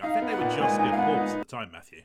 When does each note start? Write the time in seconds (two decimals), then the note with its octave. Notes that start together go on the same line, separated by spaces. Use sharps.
0.03 D#4 F5
0.22 B3
0.31 F#5
0.40 A#2
0.60 G#3 G#5
0.78 D#4 G#5
0.92 F5
0.97 B3 F#5
1.17 D#4